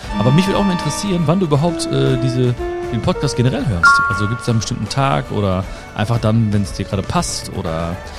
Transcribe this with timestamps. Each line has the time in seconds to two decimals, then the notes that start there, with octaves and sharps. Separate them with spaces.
0.10 G3 G#3 D#4 A5 D6
1.70 E4
2.59 F4
3.15 A#4
3.83 C#6 F6